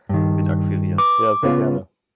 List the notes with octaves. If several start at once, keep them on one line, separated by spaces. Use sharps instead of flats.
G2 D#3
B4 D6
C#3 B3 F4